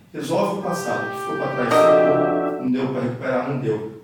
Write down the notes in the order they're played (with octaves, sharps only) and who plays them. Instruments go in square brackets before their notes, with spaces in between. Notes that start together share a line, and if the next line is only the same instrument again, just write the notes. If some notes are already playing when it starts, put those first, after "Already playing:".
[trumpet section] G4
[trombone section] F2 F#4 A4 [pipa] D3 A#4 D#5 [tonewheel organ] D4 E5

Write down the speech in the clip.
Resolve o passado, o que ficou para trás ficou, não deu para recuperar, não deu.